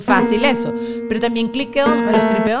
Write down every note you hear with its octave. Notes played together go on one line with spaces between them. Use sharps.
B3
A#3
A#3
A3